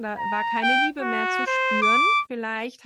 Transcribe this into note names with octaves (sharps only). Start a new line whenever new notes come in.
A#5
G5
F#4
C5
D6